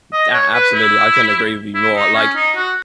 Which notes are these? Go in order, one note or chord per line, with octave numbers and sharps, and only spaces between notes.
D#5
C#5
B4
E4
E4
D#4
C#4
D#4
F#4